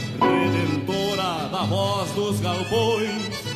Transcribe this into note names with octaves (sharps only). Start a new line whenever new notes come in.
C#4 F#4 B4 B5